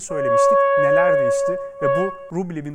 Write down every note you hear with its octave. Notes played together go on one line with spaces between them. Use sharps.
C#5
C#5